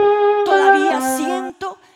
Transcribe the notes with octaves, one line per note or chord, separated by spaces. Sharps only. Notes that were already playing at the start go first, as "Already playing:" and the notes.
Already playing: G#4
G4
C4